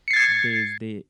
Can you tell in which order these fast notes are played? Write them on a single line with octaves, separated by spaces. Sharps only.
C#7 C7 A6 G#6